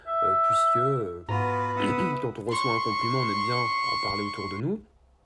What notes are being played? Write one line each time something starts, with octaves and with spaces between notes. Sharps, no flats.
E5
G#2 B3 F4 F#4 B4 A#5
B3 E5 F#5 D#6
C6 C#6